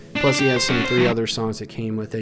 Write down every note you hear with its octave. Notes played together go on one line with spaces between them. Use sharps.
D4
G4
C5
C#4 F#4
C5
E3 F#3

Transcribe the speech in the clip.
Plus, he has some three other songs that came with it.